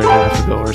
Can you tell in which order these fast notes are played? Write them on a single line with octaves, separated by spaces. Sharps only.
A4 B5 G5 C5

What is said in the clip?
and a half ago or